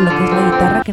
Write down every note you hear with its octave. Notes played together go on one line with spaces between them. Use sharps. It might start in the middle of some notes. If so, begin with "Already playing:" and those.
Already playing: F3 D4 F4 F5
D3
C4
C4